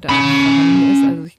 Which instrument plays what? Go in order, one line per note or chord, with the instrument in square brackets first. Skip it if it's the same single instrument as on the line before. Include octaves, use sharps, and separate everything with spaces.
[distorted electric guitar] C#4 B5